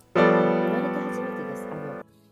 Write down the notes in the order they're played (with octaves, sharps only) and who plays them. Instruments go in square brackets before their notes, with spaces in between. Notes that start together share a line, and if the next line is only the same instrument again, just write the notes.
[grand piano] F3 G3 B3 A4 C#5 D5